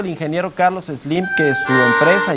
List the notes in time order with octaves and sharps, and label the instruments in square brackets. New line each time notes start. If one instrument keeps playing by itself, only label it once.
[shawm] G5
[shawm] D4 [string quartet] A#4 C6 A#6